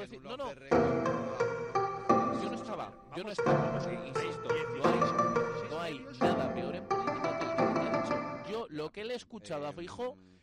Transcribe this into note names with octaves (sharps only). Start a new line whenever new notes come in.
E2 C3 E3 A#3 A#4
C5
A#4
G4
A2 G3 C4 D5
A#4
D2 D3 F3 A3 C5
A4
A#4
A2 F3 A#3 C5
D5
D5
A#4
G2 F3 A3 C4
G4
D4
E4
E4
A2 G3 C4 D4
E4
D4
D4